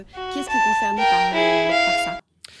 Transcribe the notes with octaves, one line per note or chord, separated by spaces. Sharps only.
F#4
A5
A#4 G5
E4 G#4
F5